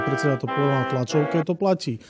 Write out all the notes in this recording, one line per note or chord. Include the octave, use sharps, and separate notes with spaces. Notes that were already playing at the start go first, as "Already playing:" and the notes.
Already playing: G3 A#3 E4 G4
E3 G3 C4
C3 E3 A#3 C#4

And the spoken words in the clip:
Predseda to povedal na tlačovke, to platí.